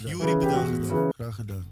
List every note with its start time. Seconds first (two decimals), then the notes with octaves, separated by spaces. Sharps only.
0.20 C#3 E3
0.43 G4
0.54 E2 F#4
0.89 C#3 E3